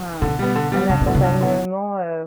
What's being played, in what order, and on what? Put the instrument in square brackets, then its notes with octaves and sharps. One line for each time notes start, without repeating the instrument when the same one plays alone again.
[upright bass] B2 [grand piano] D3
[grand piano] G3 B3
D3
G3 B3
[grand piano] G2 [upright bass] C3
[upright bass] B2
[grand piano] D3 F#3 B3 E4
[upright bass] C3
[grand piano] G2
D3 F#3 B3 E4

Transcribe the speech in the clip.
un, un accompagnement